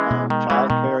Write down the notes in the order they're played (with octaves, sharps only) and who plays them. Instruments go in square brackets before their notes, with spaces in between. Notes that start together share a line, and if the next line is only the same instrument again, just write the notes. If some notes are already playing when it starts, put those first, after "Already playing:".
Already playing: [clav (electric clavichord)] E3 G#3 [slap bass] C#4
[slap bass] B2
[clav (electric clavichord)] D#3 [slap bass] G#3
[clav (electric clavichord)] C#3 E3 [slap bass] G#3
[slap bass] B2 [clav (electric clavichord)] D#3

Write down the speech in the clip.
uh, child care